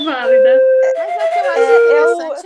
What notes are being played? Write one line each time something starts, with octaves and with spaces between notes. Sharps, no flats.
C5
E5
F5
E5
F5
C#5
A#4
A#4